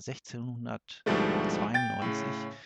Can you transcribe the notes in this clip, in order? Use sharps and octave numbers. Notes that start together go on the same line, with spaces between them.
D2 G#2 B2 F3 G3 A3
G5 A6
A2 C#3